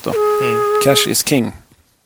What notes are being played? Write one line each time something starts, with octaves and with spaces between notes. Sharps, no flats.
A#4
G#4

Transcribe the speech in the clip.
Då. Mm. Cash is king.